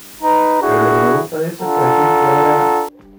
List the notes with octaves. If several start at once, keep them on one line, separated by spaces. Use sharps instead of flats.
D#4 B4 A#5
D4 E4 F#4 G#4
D4 F4 A4 F#5 A#5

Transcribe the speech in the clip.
Pero lo que me gusta de eso es que la gente ahora